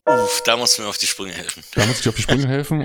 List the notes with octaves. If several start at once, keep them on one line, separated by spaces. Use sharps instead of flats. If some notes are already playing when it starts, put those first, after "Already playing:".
B4 D#5 A#5